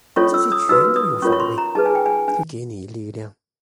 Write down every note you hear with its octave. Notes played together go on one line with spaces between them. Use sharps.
C#4 F4 A4 C#5 C#6
E6
D#6
D#4 F#4 B4 E6
D#6
C#4 F4 A#4 C#5 C#6
C#6
C6
A#5
D#4 G#4 B4 A5
G#5
G5
G#5
D4 G#5